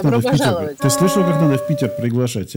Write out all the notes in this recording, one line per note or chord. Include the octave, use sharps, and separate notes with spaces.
C#4 C#5 D5